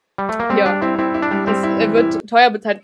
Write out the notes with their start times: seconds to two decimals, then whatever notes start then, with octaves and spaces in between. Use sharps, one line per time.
0.18 G3
0.29 A3
0.40 A#3
0.49 G3 C4
0.65 G3 D4
0.82 C4 E4
0.99 C4 E4
1.14 E4
1.22 D4
1.31 G3
1.47 G3 C4
1.63 E4
1.80 E3
1.97 E4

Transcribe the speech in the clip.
Hier. Das äh, wird teuer bezahlt.